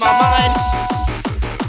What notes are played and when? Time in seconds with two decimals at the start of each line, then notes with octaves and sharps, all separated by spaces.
0.06 F#5 B5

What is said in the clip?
my mind